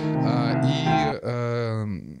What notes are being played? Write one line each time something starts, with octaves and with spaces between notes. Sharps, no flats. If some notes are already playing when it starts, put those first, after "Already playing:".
Already playing: D#3 A3
C3
C2
D2 G5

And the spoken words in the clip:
А, и, а,